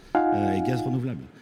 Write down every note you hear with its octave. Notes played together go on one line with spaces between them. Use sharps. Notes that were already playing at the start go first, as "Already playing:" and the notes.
D#4 F4 F5 F#5 G#5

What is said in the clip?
et gaz renouvelable.